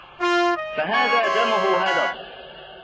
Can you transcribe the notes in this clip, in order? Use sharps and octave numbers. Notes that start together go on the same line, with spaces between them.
F4
D#5
G#3 C#4 G#5 C#6
G4 C#5 E5 C6
C#5 F5 F#5 G#5 B5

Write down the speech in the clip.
فهذا دمه هدر.